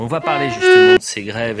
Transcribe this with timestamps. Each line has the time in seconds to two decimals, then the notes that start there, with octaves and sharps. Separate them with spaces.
0.23 F4
0.59 F#4